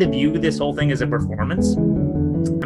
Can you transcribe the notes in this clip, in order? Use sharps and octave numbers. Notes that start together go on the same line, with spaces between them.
D2 A3 C#4
D2
D2
D2
D3
D3
F#2
F#2
E2 G#3 B3
C#3 E3 G#3
E2 D3 F#3
E2 D3
F#2 E3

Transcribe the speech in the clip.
to view this whole thing as a performance I